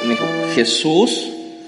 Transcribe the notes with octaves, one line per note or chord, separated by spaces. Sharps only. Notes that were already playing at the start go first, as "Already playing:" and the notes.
Already playing: D5
E3